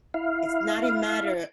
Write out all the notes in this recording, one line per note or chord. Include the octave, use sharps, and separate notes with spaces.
E4 F5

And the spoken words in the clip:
it's not a matter